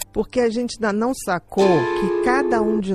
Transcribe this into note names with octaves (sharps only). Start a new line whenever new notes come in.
E4 F4 G#4 A4 D#5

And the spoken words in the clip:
Porque a gente ainda não sacou que cada um de